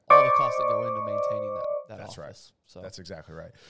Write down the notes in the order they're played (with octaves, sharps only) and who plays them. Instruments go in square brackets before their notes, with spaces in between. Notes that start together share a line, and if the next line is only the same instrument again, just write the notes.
[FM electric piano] C5 D5 D#5 C#6 D6